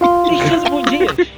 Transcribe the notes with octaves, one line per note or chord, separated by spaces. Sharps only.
F4 F5 C6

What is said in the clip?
peitinhos e bundinhas.